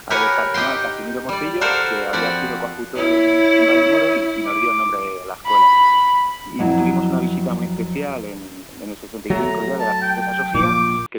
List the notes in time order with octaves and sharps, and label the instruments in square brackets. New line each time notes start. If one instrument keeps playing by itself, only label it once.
[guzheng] G4 A#4 B4 C#5 F#5 G#5
D#4 G4 D#5 G5 C6
G3 D5
F#4 A4 A#4 C5 D5 F5
F3 C4 F#4 D5 B5
[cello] E4 [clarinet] C#5
[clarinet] D6
[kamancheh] B5
[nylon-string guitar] F2 F#3 E4
[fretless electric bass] F#3 A3 [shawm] A#5
[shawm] A5
G5
[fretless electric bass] A#1 A#2 [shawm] D6